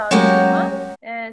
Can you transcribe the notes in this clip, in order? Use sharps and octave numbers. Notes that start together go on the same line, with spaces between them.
F#3 G#3 A#3 C#4 F#4 G4